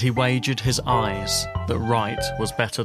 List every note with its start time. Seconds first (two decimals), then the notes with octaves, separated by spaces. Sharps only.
0.17 D4 F#5 G#5
0.65 F#1 D3 D#3
0.90 F1 G4 C5 E5 A5
1.55 F2 C6
1.82 G#3 G5
2.18 F1 C#5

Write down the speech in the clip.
he wagered his eyes that right was better